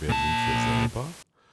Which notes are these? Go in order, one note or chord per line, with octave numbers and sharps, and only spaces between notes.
A#2 A5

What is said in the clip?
wer sind wir selber.